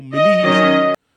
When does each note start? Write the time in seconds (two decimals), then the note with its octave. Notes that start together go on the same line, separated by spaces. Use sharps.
0.12 D#5
0.43 D#3 F#3 C#4 D#5